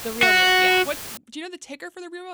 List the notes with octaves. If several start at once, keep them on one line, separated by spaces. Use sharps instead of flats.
F#4